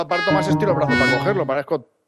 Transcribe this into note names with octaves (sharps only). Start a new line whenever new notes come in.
G#4
D#3 D#4
D#3 D#4
C#3 C#4
B2 B3 F#4
C#3 C#4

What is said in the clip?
aparto, más estiro el brazo para cogerlo. Parezco